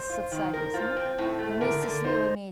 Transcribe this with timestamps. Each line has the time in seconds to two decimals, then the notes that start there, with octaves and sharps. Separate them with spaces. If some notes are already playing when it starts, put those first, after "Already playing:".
Already playing: C5
0.09 F4
0.32 D#3
0.54 A#4
0.74 F4 C5
0.97 C4
1.18 A2
1.39 A3
1.61 D3 A#4
1.82 D3
2.04 D#4 C5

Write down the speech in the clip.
с социализмом, вместе с левыми